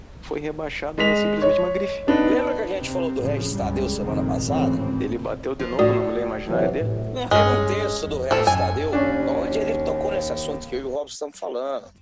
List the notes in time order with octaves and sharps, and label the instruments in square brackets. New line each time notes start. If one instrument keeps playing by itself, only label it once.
[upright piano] G#3 D#5 B6 F7
C#5
B3 D4 D#4 B4
[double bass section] C3 C4
A2 C#3 F3
C#2 G2 C#3 G3 G#3
A#1 F2 C3 D#3
G#1 A2 C#3 E3 C4
[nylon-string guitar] F3
[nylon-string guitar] A2 [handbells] F#4 D5 D#6
[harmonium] C3 E3 F#3
[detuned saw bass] A2
[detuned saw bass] G2 [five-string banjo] G#3 C#4
[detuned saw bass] E2
[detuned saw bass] A2 [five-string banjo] F3 A4
[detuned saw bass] F#2 [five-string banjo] G#5
[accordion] D#2 [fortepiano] C#4 D4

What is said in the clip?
foi rebaixado a simplesmente uma grife. Lembra que a gente falou do Regis Tadeu semana passada? Ele bateu de novo na mulher imaginária dele? Teve um texto do Regis Tadeu onde ele tocou nesse assunto que eu e o Robson estamos falando.